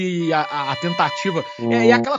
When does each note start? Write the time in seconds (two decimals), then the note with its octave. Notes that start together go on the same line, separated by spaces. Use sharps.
0.25 D5 B5
1.59 A#2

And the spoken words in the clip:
e a, a, a tentativa. É, é, aquela